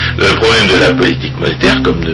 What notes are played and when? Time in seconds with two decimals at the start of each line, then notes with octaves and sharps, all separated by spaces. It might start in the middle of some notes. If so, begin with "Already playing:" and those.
Already playing: E2 B2
0.73 D2 C4
0.76 C3
0.81 D4
0.89 C4
1.64 C2 C3 C4